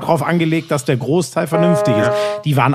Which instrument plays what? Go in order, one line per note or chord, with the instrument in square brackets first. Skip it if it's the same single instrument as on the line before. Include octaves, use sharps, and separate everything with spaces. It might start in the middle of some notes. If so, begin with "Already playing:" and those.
[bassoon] G#3